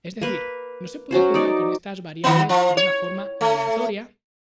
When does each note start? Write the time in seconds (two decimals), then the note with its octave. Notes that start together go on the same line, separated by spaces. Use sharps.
0.22 A#3 B4
1.11 F#3 C#4 F#4 C5
1.34 D#4 D5
2.24 D#3 B3
2.49 F3
2.77 C#5
3.41 A3